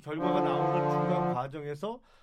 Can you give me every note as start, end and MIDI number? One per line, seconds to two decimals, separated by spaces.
0.18 1.32 50
0.18 1.32 53